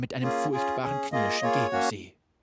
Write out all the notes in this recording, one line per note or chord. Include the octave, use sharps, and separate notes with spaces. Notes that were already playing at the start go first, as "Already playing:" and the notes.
A#3 C#4 F4 G#4
C#4 F4 G#4
C#4 G#4
A#3 F4 G#4 D#5
A#3 F4 G#4 C#5
A#3 C#4 F#4